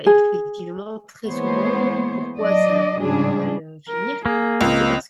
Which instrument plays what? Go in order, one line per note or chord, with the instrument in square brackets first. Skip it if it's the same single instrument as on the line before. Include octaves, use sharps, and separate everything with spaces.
[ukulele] G#4
[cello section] E3 G#3 A#3 B3 C5 C#5
F#3 D4 D5 D#5
G#2 C#3 G3 G#3 D4 G#4
[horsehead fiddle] A#4
[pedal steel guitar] A#3 [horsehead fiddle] G#4
[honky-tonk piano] C#2 [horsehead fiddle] C4 D#5